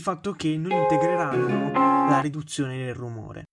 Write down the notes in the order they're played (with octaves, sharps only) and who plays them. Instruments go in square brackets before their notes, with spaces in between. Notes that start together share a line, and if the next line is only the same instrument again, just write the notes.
[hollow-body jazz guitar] G#4 [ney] C5
[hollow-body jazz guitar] B2 D3 E3 [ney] F#4
[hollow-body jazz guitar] C#3 F4 [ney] G#3
[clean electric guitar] F3 C4 [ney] C#4